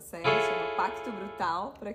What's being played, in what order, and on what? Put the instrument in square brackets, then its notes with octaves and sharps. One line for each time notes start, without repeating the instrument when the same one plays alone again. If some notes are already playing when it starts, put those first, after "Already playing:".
[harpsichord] E4 F4 G#4 A4 C#5 E5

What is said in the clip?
série, chama Pacto Brutal. Pra